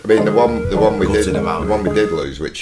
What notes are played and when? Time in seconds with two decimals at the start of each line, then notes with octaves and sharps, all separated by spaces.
0.08 F4
0.17 D3 F3 G#3 D4
0.26 G#4
0.46 D2 A#4
0.65 B4
0.74 D3 F3 G#3 D4
0.83 B4
0.91 A#4
0.99 G#4
1.03 D2 A#4
1.31 D3 G#3
1.59 D2 G#4
1.87 D3 G#3 G#4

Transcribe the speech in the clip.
I mean the one, the one we did, about the one we did lose, which